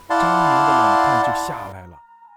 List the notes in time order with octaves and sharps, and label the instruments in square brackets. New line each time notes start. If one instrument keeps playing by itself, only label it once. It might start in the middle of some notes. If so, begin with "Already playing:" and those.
[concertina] E4 D5 F5 F#5 A5 C6